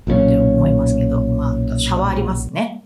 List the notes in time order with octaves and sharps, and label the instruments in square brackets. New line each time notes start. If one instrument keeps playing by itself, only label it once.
[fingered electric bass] B1 A#2 F#3 C#4